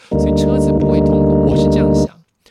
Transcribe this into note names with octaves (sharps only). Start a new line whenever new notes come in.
D2 D3 G3 A#3 D#4
D2 D3 G3 A#3 D#4
D2 D3 G3 A#3 D#4